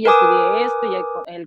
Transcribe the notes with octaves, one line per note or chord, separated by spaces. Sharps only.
A#4 B4 G#5 D6 D#6